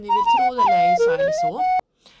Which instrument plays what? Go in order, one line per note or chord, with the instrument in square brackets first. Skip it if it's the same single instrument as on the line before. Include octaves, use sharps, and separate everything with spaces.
[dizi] A#5
B5
A#5
F#5
B5
F5
A#4
B4
C#5
D#5
F5
F#5